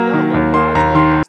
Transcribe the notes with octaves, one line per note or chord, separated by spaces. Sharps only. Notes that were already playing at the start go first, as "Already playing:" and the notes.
Already playing: F#3 A#3 A#5
D#3
D#2
A#3 C6
D#2 A#5
D#3 C6